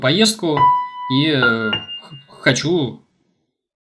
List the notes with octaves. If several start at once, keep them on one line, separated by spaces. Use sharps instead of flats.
B5
F6
F7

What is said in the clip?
поездку и э, хочу